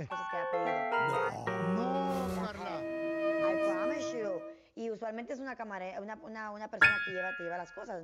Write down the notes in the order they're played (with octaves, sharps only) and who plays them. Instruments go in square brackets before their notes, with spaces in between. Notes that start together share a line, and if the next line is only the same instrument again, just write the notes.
[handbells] G5 A5 C#6 F#6
C5 A5 C#6 A6
A4 F5 A5
B3 E5 G5 B6 C7
G#4 A#4 A#5 B5 F6 C7
G#4 A4 B4 C5 A5 D#6
[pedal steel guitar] F#3 G4 A#4
[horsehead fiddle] E4 D#5
[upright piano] F6 G#6 A6 C#7 D#7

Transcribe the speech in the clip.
las cosas que había pedido. No. What No, Carla. I promise you. Y usualmente es una camarera, una, una, una persona que lleva, te lleva las cosas,